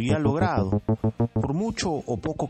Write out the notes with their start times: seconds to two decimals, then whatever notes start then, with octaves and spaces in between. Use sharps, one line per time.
0.09 G#2
0.25 A2
0.41 G#2
0.57 G2
0.72 G#2
0.89 A2
1.04 A2
1.20 A#2
1.36 A2